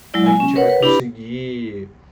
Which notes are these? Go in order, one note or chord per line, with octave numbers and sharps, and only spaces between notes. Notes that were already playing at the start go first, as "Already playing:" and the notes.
F#3 G#3 E4 D5
G#5
C#4
A#4 B4 C#5 F#5
B4
D4 E4 G4 B4 D5 B5